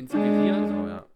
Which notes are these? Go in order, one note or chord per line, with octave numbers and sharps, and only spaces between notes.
G#3 D4